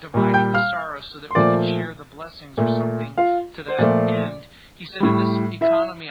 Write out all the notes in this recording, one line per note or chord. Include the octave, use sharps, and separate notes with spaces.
A#2 G3
G5 G6
F5 F6
C6
A#2 F3 A3 D5 D6
A#2 A3
F4 F5
C5
A#2 F3 A3 D5
A2 G3
E4 E5